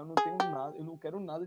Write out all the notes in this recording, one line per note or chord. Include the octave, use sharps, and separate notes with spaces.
G#4
G4